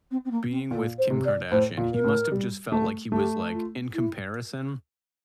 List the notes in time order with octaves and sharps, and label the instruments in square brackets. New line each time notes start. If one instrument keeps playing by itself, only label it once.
[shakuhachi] C4
C4
A#3
C4
[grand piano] A#2 [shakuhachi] A4
[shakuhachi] C5
[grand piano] C3
[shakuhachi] D5
[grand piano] A2 [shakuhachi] C5
[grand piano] A#2
[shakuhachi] A#4
[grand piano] A2
G3
A3
[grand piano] A3 [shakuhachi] G4
[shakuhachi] F4
E4